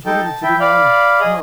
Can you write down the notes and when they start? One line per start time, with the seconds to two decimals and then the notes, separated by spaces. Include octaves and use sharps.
0.06 D#4 A4 G5 A5
0.25 A5
0.43 E4 E5 G5
0.60 D5 F5 B5
1.20 G#4 D#5